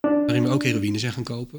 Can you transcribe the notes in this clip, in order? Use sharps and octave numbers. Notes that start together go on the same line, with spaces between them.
D4